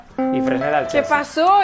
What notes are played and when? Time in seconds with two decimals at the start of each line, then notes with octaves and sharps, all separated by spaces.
0.19 C4
0.61 E5